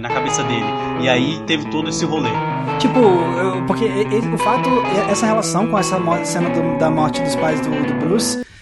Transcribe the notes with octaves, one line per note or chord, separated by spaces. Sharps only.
D#3 A4
D#3 G#4
C3
C3 G#4
C3
E3
A2
A2
A2
A2
E3
A2
E3
A4
D#3 A#4
C3
D#3 A4
D#3
A4
C3 A#4
C3
C3
C3
C3
C3
C3
E3
C3 B4
E3
B4
C3
G#4
E3
G4
A2 F#4
E3
E3
E3
E3 F#4
A2
E3 D4
E3
C4
B2 C#4
B2
B2
B2
B2 C#4
B2
B3
B2 C4
B2
C4
A2 B3
E3
A2